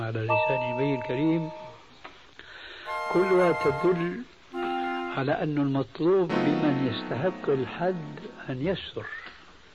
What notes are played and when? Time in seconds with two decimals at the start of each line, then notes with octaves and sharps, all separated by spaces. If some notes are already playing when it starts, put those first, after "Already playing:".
0.28 A#4 D#5 A5 A#5 D6 E7
2.87 A#4 D#5 F5 G#5 A5 C6
4.54 C4 F4
6.29 F#3 A3 B3 C4 D#4 F4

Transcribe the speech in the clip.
على لسان النبي الكريم كلها تدل على أن المطلوب بمن يستحق الحد أن يستر